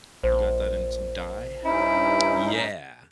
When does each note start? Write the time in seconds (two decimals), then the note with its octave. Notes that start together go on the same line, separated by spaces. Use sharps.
0.23 A#1 C5
1.64 G2 C#4 D#4 E4